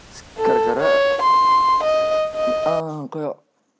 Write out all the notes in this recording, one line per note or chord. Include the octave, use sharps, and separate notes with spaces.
A4
C#5
C6
D#5
D#5